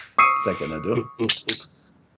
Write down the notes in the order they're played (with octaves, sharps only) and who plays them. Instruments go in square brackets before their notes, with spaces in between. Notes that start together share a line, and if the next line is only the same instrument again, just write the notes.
[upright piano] C#6 D#6 E6 C7 C#7 D#7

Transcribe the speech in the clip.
Tita Canada.